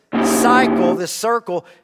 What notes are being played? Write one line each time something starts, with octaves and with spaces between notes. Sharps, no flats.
C#3 A#3 C#4 D#4 E4 G4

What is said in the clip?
cycle, this circle,